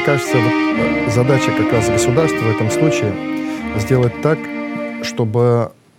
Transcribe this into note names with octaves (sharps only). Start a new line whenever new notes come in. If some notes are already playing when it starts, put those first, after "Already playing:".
Already playing: F4 G#4
D#4 G4
D2 C3 D#3 A#3 D4
C4 D#4
D#2 D3 D4 F4
D#4 G4
D#2 D#3 D4 F4
C4 D#4
D#2 D#3 A#3 D4
A#3 D4